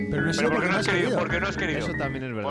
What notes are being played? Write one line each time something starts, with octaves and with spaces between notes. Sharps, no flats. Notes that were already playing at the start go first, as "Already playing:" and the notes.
Already playing: G2 G#3 C#4 B6 C#7
E3 F#6 G#6
D#3 G6
F#6
C3 F6 G6
F6 G6
G#3
D2 F#6 G#6
D#3 G6 A6
C3 B6
A#6
A6 B6